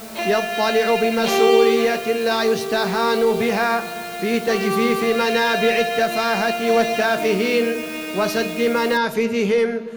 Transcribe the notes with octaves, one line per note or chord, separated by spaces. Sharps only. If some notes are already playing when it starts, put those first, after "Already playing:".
F4
G4
F4
G4
F4
G4
F4
F4
F4
D#4